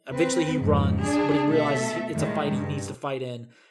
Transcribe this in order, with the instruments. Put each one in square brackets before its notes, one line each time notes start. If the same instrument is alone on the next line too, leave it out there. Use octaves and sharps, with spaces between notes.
[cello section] C4 B4
F2 G#2
D4 G#4
B2 A3 A4 E5
A2 D#3 G3 G#3
G2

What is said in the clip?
Eventually he runs, but he realizes he, it's a fight he needs to fight in.